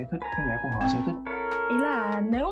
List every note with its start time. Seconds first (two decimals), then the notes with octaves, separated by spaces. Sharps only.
0.22 B4 G#5 A#5
0.81 A3 C4
1.26 E4 A4 A#4 C#5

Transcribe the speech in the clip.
thích, khán giả của họ sẽ thích. Ý là nếu